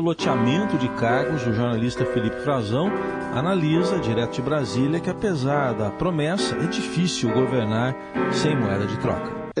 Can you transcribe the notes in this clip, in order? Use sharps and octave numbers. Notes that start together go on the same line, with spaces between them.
A2 G3 C4
B3 F#4 C5 D#5
B3 F#4 C5 D#5
E3 G3 C4 F#4 B4
E3 G3 B3 D#4 A4
C3 E3 G3
G3 D#4 A4 D#5
A3 C4 F#4
G3 D#4 A4 D#5
C3 F#3 A3 C4
D#3 A3 D#4